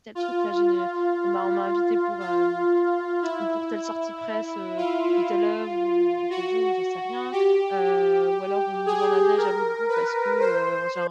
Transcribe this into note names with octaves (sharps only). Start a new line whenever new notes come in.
F4
F4
E4
F4
F#4
G4
G#4
A#4
B4
C5